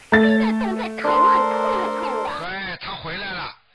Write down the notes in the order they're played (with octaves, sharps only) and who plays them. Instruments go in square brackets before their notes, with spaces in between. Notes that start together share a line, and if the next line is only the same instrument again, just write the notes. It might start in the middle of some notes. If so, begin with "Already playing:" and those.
[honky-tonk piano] A3 A6
[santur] D4 C6 [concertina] A4 A#4 C5